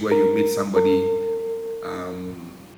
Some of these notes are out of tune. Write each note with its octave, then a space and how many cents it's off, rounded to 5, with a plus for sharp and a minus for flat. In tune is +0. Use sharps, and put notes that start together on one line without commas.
A#4 -5
A#4 -40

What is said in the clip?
where you meet somebody um,